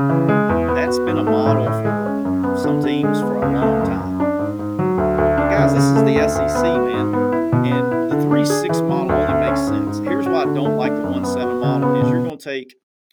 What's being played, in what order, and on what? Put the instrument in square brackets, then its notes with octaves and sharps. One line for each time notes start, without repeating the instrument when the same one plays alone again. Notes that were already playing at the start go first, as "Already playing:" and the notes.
Already playing: [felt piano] C#3
E3
G#3
E2
B3
F#4
G#2
A3
A2
A2
G#3
C#4
F#2
B3
D3
D3
G#3
B3
C#2
A3
F#2
F#2
D4
G#2
G#2
F#3
D2
D2
D4
C#3
C#3
A3
D2
D2
B3
F#4
G#2
B3
E4
B2
B3
E4
D3
D4
G#4
E3
F#3
D2
D2
C#4
G#2
G#2
C#4
F#4
D3
A3
D4
F#2
B3
F#4
C#3
B3
B2